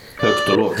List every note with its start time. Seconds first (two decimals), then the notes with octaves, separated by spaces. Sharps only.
0.20 D5